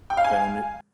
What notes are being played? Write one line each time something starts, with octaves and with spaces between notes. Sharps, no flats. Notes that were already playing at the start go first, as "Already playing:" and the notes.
G5
F5
G#5